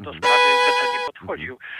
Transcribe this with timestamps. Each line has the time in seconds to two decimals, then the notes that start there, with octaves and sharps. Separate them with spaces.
0.22 B4 G#5